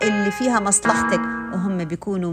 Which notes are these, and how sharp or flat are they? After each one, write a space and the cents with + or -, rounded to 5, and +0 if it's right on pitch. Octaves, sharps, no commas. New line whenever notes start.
G#4 +0 C5 +0
E3 -10 A#3 -15